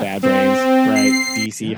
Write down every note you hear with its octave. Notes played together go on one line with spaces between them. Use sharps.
C4
C7